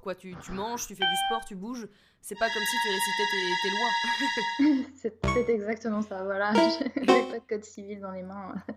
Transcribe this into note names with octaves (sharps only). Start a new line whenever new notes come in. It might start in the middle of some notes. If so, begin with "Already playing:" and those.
G5
A#5 G#6 B6
C2 C#6
E4 A#4
C4 F#4 C5